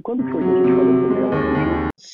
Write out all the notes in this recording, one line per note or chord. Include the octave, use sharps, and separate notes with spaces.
C3
F#3
C3
C3
G#3
D#2
D#2